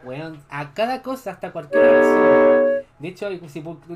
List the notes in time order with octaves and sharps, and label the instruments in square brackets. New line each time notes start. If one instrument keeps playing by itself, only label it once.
[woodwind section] B3 D#4 G4 A4 C#5